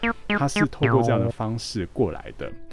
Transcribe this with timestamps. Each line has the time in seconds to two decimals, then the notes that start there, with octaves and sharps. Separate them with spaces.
0.03 A#3
0.30 G#3
0.56 G#3
0.83 A#2